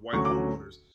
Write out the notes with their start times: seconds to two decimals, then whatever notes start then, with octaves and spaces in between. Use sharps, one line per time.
0.13 D2 D3 F#3 C#4 C#6
0.25 D6